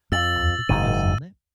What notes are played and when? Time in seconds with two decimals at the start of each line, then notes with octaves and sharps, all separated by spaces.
0.12 F2 E6 A6 F#7
0.69 F#1 G#2 D#3 D#7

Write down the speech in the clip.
啊，这代表什么呢？